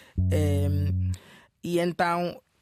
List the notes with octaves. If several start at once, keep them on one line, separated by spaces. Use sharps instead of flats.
F#2